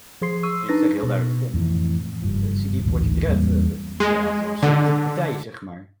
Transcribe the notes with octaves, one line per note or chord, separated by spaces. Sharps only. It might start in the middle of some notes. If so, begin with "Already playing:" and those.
F3 G#4 C6 C7
C#6 E6 D#7
D4 D#4 B4 A6 A#6
B2
F2 A2 E3
F#1 G2 F3
D1 A1 G#2
E2 G3 A#3 C4
G#3
D3